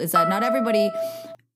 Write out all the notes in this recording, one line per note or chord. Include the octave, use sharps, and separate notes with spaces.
E5